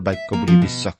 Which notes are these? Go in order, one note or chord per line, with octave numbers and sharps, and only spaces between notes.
E5
A#3
F3
B2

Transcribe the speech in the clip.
বাক্য বুলি বিশ্বাস